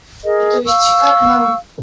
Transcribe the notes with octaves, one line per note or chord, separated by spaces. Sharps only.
G#4 A#4 D#5
F5 C#6 E6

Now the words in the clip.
И то есть как нам